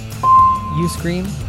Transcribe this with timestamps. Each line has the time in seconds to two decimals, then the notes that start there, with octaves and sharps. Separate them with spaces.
0.23 C6